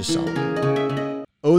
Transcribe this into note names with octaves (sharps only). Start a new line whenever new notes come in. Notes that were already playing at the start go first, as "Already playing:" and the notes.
Already playing: A#3
E3
A#4
C#3 G#4
D#5
C#3
E5
C#3
D#5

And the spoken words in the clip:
is Solomon. Oh,